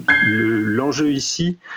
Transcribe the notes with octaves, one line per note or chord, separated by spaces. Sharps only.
G6 G#6 C7